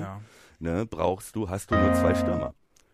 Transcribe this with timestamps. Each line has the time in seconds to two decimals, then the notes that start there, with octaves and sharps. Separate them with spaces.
1.72 F2 A#3 C4 D#5